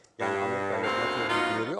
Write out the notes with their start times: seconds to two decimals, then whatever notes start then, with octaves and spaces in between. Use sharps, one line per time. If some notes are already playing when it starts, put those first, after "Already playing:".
0.21 G2
0.84 D2 G#2 B2 A#3 C4 F5
1.30 F#3 B3 D#4 F4